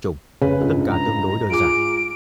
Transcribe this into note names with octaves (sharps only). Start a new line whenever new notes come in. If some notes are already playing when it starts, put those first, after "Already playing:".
F1 C#3 B4
C#2 G2
G#2 A#5
F4 G#4 D6 D7